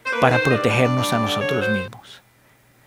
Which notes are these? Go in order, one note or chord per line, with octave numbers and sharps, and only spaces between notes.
C5
A#3 B4
D#3
C5
D#3
D#5
G2 D5
G2
G2
G2
G3
D3
D3 C#5
F#3
C5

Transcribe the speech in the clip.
para protegernos a nosotros mismos.